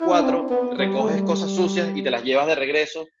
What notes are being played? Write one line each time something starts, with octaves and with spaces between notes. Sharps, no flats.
E4
D4
C4
B3
G3
A3
G3